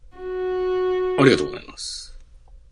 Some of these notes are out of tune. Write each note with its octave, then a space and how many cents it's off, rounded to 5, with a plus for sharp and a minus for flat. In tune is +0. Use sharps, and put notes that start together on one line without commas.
F#4 -10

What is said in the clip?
ありがとうございます。